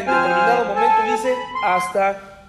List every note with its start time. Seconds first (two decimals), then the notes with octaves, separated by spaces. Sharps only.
0.07 F3 C4 C5 G#5 F6
0.76 A4 G#5 A5
1.25 B5
1.55 C6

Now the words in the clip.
en determinado momento y dice, hasta